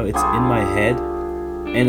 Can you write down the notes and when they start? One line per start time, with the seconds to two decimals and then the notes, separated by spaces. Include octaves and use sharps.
0.14 D3 G3 F4 G#4